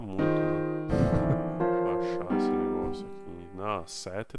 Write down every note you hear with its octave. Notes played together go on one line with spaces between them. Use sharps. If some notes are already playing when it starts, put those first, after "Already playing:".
D#3 F4 G#4 C5 D#5
F3 B3 E4 A4 D5
E3
D#3
E3
F3 F4 A#4 C#5 F5 A5
G3 B3 D#4 G4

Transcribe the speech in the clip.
muito, mano. baixar esse negócio aqui. Não, 7